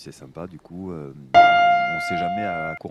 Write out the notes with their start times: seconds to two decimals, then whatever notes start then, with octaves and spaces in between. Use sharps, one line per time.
1.34 F5